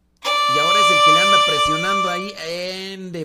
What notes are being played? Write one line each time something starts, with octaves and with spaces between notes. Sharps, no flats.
D5 D6